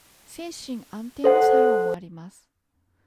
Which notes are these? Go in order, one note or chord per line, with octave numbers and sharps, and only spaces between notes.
A4 C5 F#5